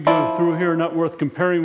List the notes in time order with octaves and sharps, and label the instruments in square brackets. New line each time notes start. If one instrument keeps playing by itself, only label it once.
[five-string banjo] F3 E4 D5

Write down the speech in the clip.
go through here are not worth comparing